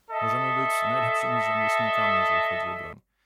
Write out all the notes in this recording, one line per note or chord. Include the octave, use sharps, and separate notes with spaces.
A4 D#5 E5